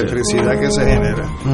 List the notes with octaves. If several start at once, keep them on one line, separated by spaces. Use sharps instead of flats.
G#3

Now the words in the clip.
electricidad que se genera.